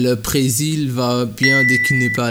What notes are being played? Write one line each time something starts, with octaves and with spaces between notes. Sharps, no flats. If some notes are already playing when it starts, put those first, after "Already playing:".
B6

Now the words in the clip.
le Brésil va bien dès qu'il n'est pas